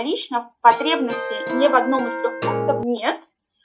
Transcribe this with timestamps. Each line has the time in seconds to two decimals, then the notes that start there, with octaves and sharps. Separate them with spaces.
0.71 A#4 F5 G5 G#5
1.10 C5 D#5 G5 A5
1.47 A#3 E4
1.99 A#4
2.42 A#2 G#3 C#4